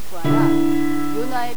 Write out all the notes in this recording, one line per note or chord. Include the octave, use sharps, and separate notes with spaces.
D3 E4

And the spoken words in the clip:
구하나 요나의